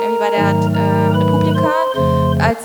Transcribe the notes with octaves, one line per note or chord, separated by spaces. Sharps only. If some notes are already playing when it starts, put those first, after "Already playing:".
Already playing: A#4 A#5
G#2 D#3 F#3 A3
A#4 A#5
B4 B5
C5 C6
F2 C#3 F3 A3 C5 C6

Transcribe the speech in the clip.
irgendwie bei der äh, Republika als